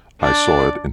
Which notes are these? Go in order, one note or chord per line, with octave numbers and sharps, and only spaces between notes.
D4 D5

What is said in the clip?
I saw it in